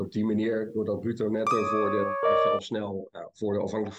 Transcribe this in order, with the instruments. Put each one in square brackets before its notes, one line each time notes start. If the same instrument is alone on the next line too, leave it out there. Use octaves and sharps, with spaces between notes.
[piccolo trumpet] C#5 [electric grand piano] D6 D#6
[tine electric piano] A#4 D#5 [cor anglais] D5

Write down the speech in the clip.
En op die manier, door dat bruto-netto voordeel, had je al snel uh, voordeel afhankelijk